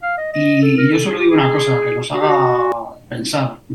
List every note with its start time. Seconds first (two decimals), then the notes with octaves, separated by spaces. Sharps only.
0.03 F5
0.17 D#5
0.33 D#5
0.63 A4
0.78 A#4
0.93 A4
1.06 G#4
1.18 G4
1.30 G#4
2.14 F#4
2.21 G4
2.29 F#4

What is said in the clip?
y, y yo solo digo una cosa, que nos haga pensar,